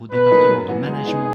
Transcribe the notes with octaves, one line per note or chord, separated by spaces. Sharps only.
B2 B4
F#3 A#3 D#4 G#4
F#2
E3 B3 F#4
G#3 G#4
B3 D#4